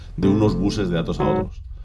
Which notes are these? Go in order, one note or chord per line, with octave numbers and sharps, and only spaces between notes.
C3 A3
G#2 F#3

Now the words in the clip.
de unos buses de datos a otros.